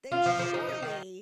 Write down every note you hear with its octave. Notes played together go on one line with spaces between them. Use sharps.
F4
F3
F3
D#4
D#4
D#3